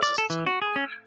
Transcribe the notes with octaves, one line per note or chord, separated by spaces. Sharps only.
D5
A4
E3
F#4
G#4
C#4